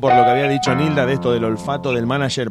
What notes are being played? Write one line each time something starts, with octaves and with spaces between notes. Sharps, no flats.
D#5 F#5
F2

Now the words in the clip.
por lo que había dicho Nilda de esto del olfato del manager